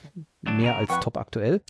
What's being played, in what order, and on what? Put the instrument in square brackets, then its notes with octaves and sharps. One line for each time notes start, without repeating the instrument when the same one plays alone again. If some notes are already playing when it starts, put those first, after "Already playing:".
[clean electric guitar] D2 F#3 D4
C#3 G#4 A#4
[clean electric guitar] F2 [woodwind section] B4 C#6 [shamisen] F#5 G5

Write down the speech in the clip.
mehr als top aktuell.